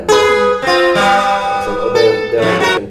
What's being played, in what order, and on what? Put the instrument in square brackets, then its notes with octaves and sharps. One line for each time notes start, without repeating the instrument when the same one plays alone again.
[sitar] G#4 B4
C4 F4
G3 B3
A4
F2 A3
F#4 A#4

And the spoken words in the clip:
hjemme. Mm. Eh, Sånn, og det, det er noe vi kommer